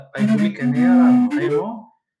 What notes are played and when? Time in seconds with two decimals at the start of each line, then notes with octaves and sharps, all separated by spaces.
0.18 G#3
0.27 A3
0.37 G#3
0.60 B3
0.75 B3
1.31 D4
1.40 F4
1.49 A4